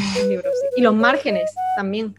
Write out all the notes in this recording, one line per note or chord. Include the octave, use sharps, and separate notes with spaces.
B4
C#5
B4
C#5
B4
C#5
D#5
F#5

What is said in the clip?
el libro, sí. Y los márgenes también.